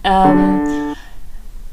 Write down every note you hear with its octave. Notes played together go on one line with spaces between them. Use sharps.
D3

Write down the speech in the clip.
Ähm,